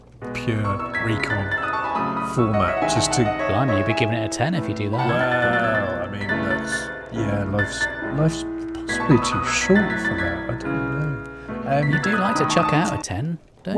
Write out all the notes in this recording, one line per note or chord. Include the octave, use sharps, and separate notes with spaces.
B2 G#3
C#6 E6
C#6 E6
G#6 B6
C#3 G#3
B6
F#6 A6
F#6 A6
E6
D#6 F#6
A5 C#6
G#5 B5
C#3 F#3 A3 B5 D#6
B5 D#6
C#6 E6
D#5 F#5
C#5 E5
F#5
D#3 G#3 E5 G#5
F#5 A5
F#5 A5
D#5 F#5
C#5 E5
D#5
A2 G#3 C#5 E5
E5 G#5
A2 E3 A3
B5
F#5 A5
E6 G#6
F#6 A6
F#6 A6
B2 F#3 A3 F#6 A6
F#6 A6
E6 G#6
F#6 A6
B6
C#3 E3 A3 F#6 A6
F#6 A6
F#6 A6
C#3 E3 A3
F#6 A6
F#6 A6
A2 G#3
B2 A3 G#6 B6
A5 C#6
B5 D#6
C#6 E6
D#6 F#6
E6 G#6
G#6 B6
A2 F#3 A3 F#6 A6
G#6 B6
F#6 A6
G#6 B6
C#3 E3 G#3
B2 A3
B6
F#6 A6
E6 G#6
D#6 F#6
B5 D#6
D#3 A3 B5 D#6
A5 C#6
D#6
A5 C#6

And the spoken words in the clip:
pure recon format just to. Blimey, you'd be giving it a 10 if you do that. Well, I mean that's yeah, life's life's possibly too short for that. I don't know. Um, you do like to chuck out a 10, don't you?